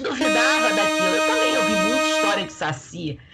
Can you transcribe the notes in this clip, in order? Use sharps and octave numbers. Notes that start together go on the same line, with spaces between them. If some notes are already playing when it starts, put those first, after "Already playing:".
D#4 D#6